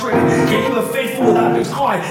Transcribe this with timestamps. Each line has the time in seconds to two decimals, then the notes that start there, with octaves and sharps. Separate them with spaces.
0.11 G1 F2 C3 D#3 A3 A#4
0.39 A#4
0.54 C5
0.65 A#4
1.20 C2 A#2 F3 A#3